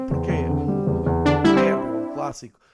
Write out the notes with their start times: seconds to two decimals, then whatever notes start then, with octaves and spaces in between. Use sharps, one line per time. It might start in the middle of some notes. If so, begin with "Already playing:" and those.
Already playing: C4
0.11 E2
0.30 E2
0.49 D3
0.68 G3
0.87 E2
1.06 E2
1.25 D3 D4
1.44 G3 E4
1.56 C4